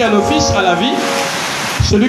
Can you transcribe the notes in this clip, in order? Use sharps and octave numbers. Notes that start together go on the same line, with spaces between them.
A#3 C#4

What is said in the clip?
a le Fils a la vie, celui